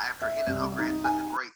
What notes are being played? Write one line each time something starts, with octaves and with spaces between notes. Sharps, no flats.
E5
C2
D#4
G#5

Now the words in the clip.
after Hendon Hooker had such a great